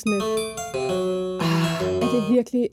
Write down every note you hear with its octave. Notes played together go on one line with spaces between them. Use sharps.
D#6
A3
D6
F5
C3
F#3
E3
E5
F#2
D#3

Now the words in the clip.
sådan lidt, ah, er det virkelig,